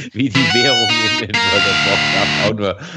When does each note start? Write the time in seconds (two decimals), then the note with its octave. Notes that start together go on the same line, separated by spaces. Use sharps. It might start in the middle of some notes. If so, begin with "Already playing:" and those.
0.35 E3
0.50 F#5
0.90 D#4
1.34 A#3 A#4
1.56 D2 F5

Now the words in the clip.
wie die Währungen in, in World of Warcraft auch nur